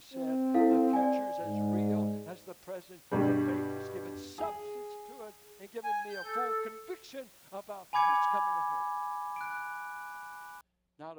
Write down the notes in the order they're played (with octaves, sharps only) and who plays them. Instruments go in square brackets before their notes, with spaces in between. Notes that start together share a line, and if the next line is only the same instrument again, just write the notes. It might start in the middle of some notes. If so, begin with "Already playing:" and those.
[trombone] C4
[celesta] E4 A4 F5
D5 G#5
[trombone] G#2
[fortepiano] G2 B2 G3
G#4
[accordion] G#5
G6
A4
[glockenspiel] G#5 B5 D6 G#6 C#7
F#6 D7